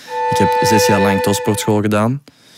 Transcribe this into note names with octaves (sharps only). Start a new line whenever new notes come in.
B4 A5